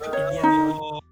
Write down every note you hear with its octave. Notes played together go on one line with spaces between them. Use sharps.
C#5
D#4